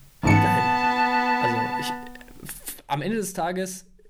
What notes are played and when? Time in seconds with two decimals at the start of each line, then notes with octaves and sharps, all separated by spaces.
0.23 A1 G#2 B3 A5 C#7